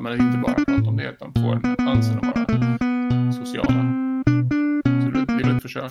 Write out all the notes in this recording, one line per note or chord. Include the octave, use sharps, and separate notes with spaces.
B2 B3
B3
D4
C#4
A2
A#2
B3
B3
A2
B3
A#3
B2 A3
A#3
B3
B2
C#4
B2 C4
B2 D4
D4
B2 C#4
C4
A#3
B2 B3